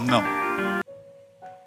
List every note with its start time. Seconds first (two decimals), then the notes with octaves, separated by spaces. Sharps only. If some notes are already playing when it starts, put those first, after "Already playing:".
0.09 D4
0.25 A#3 G4
0.42 F4
0.58 G3 F4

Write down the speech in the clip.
Não.